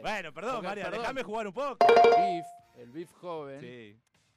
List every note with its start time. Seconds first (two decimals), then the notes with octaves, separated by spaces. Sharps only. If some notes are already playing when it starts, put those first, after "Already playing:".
1.81 F5
1.89 A#4
1.96 F5
2.04 A#4
2.12 F5